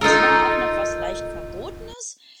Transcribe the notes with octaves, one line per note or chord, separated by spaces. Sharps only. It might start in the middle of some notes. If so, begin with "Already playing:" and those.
D#4 F4 A4 A#4